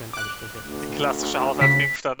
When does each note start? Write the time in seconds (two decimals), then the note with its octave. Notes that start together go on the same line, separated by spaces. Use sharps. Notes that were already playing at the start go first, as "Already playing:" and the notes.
0.13 D6 F#6
0.60 D2
1.61 C#3 B6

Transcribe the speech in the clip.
wenn alle Stricke reißen. Klassischer Haushaltsgegenstand,